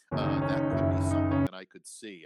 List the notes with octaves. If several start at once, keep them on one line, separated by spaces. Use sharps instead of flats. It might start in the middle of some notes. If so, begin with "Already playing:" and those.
F#1 F#2 D#3 C#4
D#4
C#4
C#4
D#4
F#1 F#2 D#3 E4
E4
D#4
C#3 C#4